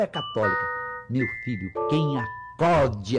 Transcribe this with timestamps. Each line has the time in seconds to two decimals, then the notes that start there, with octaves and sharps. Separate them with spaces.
0.15 D6 F#7
0.42 B4 A#5 D#6 F#6 A#6
1.19 A6 B6 C7
1.75 F4 A4 C#5 D5 A5 D6
2.15 B5 A6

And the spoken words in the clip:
é católica. Meu filho, quem acode